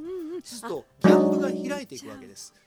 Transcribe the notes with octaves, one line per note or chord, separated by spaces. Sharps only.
F#3 G#3 D4 D#4